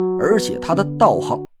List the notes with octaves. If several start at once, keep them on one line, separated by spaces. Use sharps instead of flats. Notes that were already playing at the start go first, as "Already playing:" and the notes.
Already playing: F#3
B3
D3
F#4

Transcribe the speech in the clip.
而且他的道行。